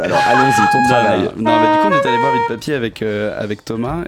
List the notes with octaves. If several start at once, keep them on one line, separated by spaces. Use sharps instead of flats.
G#5
D#4
C#5
A#4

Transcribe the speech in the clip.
Alors, allons-y, ton Non, travail. Non, non, bah, du coup, on est allé voir Vite Papier avec, euh, avec Thomas.